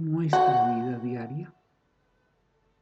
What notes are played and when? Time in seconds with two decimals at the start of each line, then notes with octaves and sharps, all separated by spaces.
0.33 F#4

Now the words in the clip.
nuestra vida diaria,